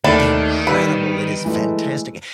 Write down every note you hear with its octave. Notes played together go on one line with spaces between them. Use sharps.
D#2 D#3 A3 D4 E4 A4
G3 B3 B4 E6 D#7
E3 G#3 A3